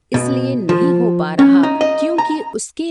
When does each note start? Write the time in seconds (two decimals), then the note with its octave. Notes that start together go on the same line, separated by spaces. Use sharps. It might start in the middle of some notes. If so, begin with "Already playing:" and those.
0.14 B2
0.69 F3
1.39 C#4
1.63 D#4
1.81 D#5
2.18 A#5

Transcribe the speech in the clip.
इसलिए नहीं हो पा रहा क्योंकि उसके